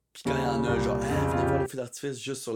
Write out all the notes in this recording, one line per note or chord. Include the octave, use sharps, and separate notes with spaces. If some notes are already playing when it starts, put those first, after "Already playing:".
D#2 C#3 G3
C2 A#2 G3
F2 C#3 G3
G4
F4
G4